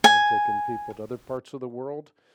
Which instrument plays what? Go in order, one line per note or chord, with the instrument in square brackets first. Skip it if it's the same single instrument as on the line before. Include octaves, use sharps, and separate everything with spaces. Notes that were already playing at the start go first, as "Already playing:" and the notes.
[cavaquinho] G#5